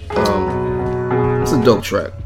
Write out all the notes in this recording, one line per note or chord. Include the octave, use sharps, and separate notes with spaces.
G#4
F#3 B4
B2
B2
B2 G#4
B2